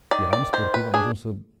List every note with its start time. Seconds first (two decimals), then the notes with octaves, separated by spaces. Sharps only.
0.11 D#3 D5
0.33 D5
0.53 D#3 C5
0.74 B4
0.94 D4 G#4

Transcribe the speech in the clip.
eram sportiv, am ajuns să